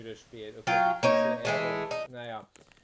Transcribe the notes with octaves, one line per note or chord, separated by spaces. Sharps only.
F#3 F4 G5
A#3 D#4 C#5
E3 G#3 A3
D#4